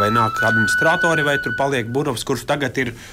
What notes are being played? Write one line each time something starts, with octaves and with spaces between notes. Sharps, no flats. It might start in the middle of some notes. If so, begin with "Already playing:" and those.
Already playing: E6
F#6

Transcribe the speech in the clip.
Vai nāk administratori, vai tur paliek Burbuļs, kurš tagad ir